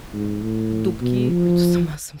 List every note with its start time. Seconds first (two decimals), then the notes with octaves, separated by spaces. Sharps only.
0.14 G#2
0.42 A2
1.01 B2
1.30 F3